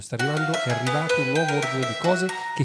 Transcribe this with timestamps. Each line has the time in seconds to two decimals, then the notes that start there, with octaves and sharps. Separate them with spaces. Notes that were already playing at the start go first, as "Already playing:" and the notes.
0.19 F#4
0.37 F5
0.54 E5
0.70 G#4
0.87 B3
1.09 B4
1.35 G5
1.48 A#4
1.62 E5
1.83 E5
2.04 F#4
2.29 A#5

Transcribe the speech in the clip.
sta arrivando, è arrivato un nuovo ordine di cose che